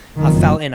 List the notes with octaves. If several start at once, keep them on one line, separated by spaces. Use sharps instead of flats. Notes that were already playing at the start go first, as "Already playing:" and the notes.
F#1 F2 D#3